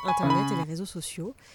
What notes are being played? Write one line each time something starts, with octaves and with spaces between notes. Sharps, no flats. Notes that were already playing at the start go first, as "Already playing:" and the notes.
Already playing: B5 C#6
G#5
C#3
B5